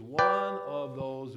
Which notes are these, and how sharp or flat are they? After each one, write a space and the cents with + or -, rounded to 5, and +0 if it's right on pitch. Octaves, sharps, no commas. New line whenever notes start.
B4 +10 D5 -10 G5 +0